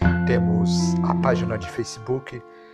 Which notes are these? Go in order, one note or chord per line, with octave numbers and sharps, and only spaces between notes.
F2 F3 F#6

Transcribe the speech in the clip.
temos a página de Facebook,